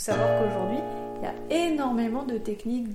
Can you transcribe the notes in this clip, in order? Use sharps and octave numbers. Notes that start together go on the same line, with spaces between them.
A#2 D4 G#4 E5